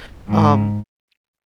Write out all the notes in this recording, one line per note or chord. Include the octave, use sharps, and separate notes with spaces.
G#2